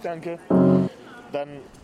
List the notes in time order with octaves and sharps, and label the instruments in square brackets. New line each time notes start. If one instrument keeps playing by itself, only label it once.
[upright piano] F#2 C#3 F#3 C4 D#4